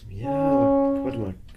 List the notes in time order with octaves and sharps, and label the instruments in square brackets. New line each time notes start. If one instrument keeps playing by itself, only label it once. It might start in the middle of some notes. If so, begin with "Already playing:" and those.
[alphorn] C#4